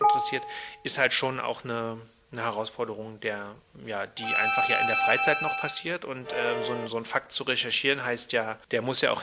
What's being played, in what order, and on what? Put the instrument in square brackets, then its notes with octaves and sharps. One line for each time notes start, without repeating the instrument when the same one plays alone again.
[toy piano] A4 G#5
[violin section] G5 E6
[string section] G4 A4 A#4 D5 D#5 F5